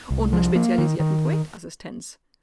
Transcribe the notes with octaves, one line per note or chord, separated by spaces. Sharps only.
C2
F3
A#3
D#3
D#3